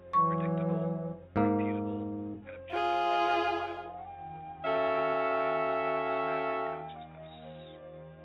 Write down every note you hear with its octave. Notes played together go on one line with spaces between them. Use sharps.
E3 F#3 C#6
G#2 A#3
F4 G#4
C#4 F#4 A4 E5 F5